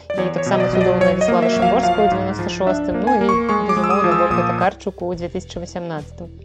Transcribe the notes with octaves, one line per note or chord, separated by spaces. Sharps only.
D5
E2 C#5
C#5
B2
D#5
D5
F#3 D#5
D5
F#3 C#5
D#5
A#3
E5
F#3 E5
F5
F3 F5
G#2
F3
D4 E5
A#3
G#5
A#3
C#6
G#3 C#6
D6
G#3
E6
D#6
F3
E6
A#2 D#6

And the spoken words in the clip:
і таксама цудоўная веслава Шымборска ў 96, ну і безумоўна ольга такарчуку ў 2018.